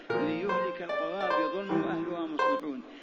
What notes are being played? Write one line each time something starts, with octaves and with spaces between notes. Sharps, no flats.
A#2 F3 A#4
C5
D5
D5
C5
A2 E3 G3
C5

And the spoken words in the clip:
ليهلك القرى بظلم وأهلها مصلحون.